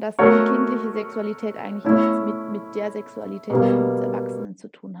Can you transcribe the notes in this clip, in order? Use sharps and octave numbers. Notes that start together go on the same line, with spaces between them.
A3 C#4 F#4 A#4 C#5
A3 C#4 E4
B2 G3 A#3